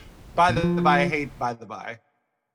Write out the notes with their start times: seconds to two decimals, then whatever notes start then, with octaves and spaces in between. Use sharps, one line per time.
0.49 A#2
0.56 D#3
0.63 F3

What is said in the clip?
By the by, I hate by the by.